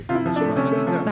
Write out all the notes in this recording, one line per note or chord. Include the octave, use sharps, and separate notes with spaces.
C3 F4
E4
F3
A3 D4
C3 C#4
A3
F3